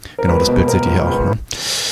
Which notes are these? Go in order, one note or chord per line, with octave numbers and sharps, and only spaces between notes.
A#4
C#2 B4
B2
B2 A#4
C#2
C#2 B4